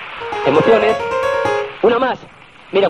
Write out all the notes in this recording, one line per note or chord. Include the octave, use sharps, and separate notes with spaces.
A#4
G#4
A#4
C5
C#5
E5
F5
C#5
A#4
C5
C#5
A#4
G#4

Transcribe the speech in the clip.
emociones. Una más. Mira,